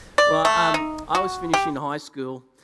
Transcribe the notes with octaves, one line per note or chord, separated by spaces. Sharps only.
D5
A3
D#4
F#4
G4